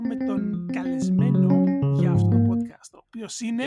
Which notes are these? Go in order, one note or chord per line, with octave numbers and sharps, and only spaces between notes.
C4
C4
G#3
F3
C4
C4
F#3
C#3
F#3
C#4
C#4
C#3
F3
G#2
A#3